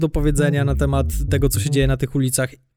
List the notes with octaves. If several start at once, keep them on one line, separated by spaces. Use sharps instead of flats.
D#1
E3
A#2
C#2
D#2
G#1
F#2
E1
G2
D3
G1